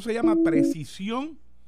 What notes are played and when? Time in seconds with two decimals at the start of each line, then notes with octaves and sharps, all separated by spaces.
0.23 E4
0.55 C#4